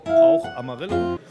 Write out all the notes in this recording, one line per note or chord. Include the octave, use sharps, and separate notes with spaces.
E4 F5
F#5
F2 C4 F4